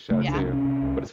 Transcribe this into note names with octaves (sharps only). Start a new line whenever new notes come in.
C#3 A3
C2 D4
C#4
C3 C4
C#4
C3
C2